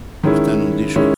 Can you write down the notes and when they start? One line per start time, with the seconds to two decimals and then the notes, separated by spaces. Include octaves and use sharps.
0.23 D#3 G#3 C#4 E4
0.96 D#3 G#3 C#4 E4